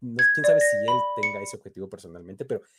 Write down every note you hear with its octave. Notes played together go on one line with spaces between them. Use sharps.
G#6
D5
A#6
B5
C#7